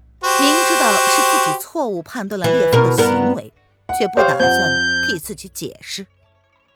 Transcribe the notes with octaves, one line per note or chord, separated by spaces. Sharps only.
F#4 G4 C5
E3
B2 A#4
G2 B3 A#4
F#5
G4 C5 C#5 F5 G5
F2 C5 F#5 G6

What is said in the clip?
明知道是自己错误判断了烈风的行为，却不打算替自己解释。